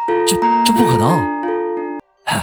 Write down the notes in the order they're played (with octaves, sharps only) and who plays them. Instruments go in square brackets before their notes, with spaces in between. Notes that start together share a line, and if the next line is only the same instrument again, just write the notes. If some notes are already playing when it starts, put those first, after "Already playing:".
Already playing: [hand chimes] A#5
F4 A4
A#3 A#5
F4 A4
D4
F4 A4
D4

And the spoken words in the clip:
这这不可能！